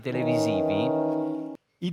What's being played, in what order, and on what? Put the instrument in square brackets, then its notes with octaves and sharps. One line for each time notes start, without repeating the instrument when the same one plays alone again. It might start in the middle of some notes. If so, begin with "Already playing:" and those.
[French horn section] D#3 E3 C#4 D#4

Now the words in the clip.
televisivi, i